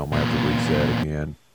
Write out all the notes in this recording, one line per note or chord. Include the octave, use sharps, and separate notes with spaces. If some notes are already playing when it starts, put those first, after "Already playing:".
E2 A#2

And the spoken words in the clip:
I'm gonna have to reset again.